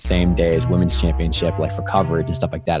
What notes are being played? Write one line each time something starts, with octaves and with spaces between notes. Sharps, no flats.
B1
B2
C2
G2
C3